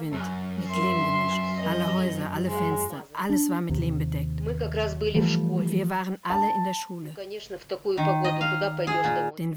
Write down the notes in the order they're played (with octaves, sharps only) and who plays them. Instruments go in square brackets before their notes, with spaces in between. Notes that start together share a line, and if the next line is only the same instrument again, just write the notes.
[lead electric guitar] F#2
[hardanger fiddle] E5 C6
D#5
G#3
[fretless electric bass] D4
D#2 C3
E3 F3 G3 A3
[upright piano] A5
[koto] D#3
D#5
F5
G#4
A#2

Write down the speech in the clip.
Wind, mit Lehm gemischt. Alle Häuser, alle Fenster, alles war mit Lehm bedeckt. Und wir waren alle in der Schule. Denn